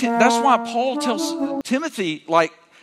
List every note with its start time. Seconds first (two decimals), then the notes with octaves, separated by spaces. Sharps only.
0.01 A#3
0.93 D4
1.16 E4
1.38 C#4